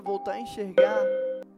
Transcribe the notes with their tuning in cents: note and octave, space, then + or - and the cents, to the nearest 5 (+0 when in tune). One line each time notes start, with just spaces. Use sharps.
G5 +30
C5 -5